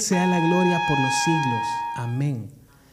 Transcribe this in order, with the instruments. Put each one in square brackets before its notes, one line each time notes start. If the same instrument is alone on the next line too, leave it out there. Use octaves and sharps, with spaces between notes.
[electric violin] G#5 [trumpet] A#5